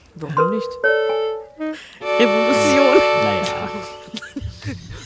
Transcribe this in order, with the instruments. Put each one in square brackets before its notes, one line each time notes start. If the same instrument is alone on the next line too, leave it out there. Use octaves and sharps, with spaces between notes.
[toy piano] A#4 B4 C6
[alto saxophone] A4 [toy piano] C#5 D5
[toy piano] G#5
[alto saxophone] D#4
[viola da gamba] F#4 A4 D5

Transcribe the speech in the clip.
Warum nicht? Revolution. Naja,